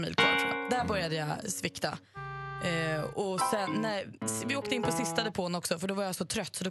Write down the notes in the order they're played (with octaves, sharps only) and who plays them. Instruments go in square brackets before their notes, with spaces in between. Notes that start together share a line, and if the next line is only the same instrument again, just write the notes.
[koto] C#4 A#4 C5 F#5
[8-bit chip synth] A1 C#3 [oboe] G4
[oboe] C5 [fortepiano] G5 B5 E6 [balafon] C6
[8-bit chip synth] D#3 [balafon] D#4
[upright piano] A2
G#3
E3